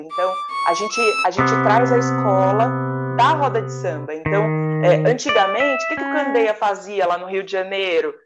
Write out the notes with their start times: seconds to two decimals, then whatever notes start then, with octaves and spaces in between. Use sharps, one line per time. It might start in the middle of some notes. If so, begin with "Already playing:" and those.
0.12 D6
0.49 C#6
0.92 E6
1.39 C3 B3
4.26 D#3
5.29 D5
5.60 E5
5.97 C#4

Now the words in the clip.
Então, a gente, a gente traz a escola da roda de samba. Então, é, antigamente, o que, que o Candeia fazia lá no Rio de Janeiro?